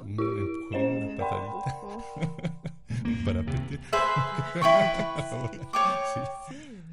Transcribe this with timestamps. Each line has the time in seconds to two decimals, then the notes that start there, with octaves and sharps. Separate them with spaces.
0.18 E4 G4 D7
0.73 C#4 C5 D#5 E7
1.19 A#4 D5 F#5 G5 B5 C6
2.90 A#2 C#3 G#3
3.05 B1 E2 A#3
3.19 F#2
3.33 D#2
3.47 C2 C3
3.93 G#4 B4 C5 E5
4.61 E4 B4 G5 C#6
5.73 C#5 G5 D6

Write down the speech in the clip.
Un empujón, una patadita. un parapete. sí, sí.